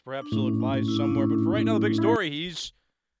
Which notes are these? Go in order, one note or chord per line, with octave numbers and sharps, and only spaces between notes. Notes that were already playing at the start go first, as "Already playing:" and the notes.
D4
A2 C#4
C#4
A2
E4
D4
C#4
A2 D4
A2
E4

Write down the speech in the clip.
Perhaps he'll advise somewhere. But for right now, the big story he's